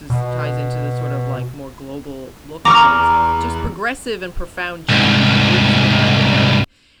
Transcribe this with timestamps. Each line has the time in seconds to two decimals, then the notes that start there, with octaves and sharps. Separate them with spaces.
0.10 B2
2.65 E2 A#5 C#6 D6 F6
4.89 C2 G#2